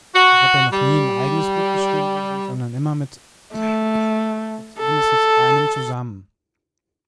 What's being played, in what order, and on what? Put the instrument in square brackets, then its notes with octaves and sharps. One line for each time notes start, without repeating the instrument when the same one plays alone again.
[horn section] F#4
G3
[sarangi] A3
A4